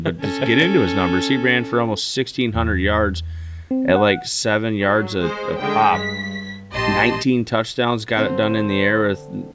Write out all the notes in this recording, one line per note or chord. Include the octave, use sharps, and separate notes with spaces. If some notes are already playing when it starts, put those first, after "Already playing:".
C#4 A4
E2
C4
F#5
F#3
G#3 C5
D3 G#3 G5
G2 B6
A#1 G4 D#5 A5 C6
D3 C4 C5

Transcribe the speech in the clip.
But just get into his numbers. He ran for almost 1,600 yards at like seven yards a, a pop. 19 touchdowns, got it done in the air with